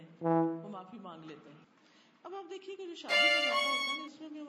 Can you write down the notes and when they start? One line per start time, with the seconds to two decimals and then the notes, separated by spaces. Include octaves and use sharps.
0.23 E3
3.09 D5 F5
3.52 C#6